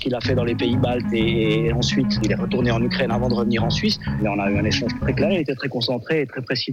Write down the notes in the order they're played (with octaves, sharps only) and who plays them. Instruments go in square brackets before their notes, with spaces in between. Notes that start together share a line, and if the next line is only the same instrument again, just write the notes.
[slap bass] G#1 G#2 B3
G#3
B3
C#4
G#1 G#2 C#4
B3
G#3
F#1 F#2 C#3 F#3
D#3
C#2 C#3
G#3
G#3
G#3
B1 B2 G#3
F#3
F#3
G#3
B1 B2 F#3
D#3
F#3
B1 B2 G#3
G#1 F#2 C#3
C#2 B2
G#3
G#1 F#2 C#3 B3
C#4
B3
C#2 B2 G#3
G#3